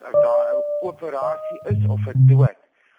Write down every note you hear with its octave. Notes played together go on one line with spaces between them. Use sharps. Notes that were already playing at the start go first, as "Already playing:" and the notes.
D5
D#5
G#2
C3